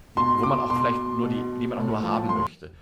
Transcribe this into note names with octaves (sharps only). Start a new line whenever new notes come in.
B2 C6
D6
B2 C6
B2
A2
F3
A2 C6